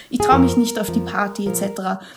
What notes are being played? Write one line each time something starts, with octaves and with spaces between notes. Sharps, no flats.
G#4
F2 F3 A#4
F2 F3
A#2 F3 A#4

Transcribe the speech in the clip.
Ich traue mich nicht auf die Party etc.